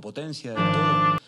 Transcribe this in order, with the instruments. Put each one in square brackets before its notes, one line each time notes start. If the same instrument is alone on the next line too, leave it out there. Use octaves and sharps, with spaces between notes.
[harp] G#1 F3 G6 [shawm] D4